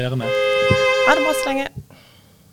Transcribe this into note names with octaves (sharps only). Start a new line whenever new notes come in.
G#4 C5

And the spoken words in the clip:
gjør vi. Ha det bra så lenge.